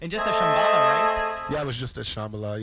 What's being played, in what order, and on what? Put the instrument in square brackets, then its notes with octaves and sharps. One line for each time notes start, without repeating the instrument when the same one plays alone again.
[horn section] A3 C4 G#4 D#5 E5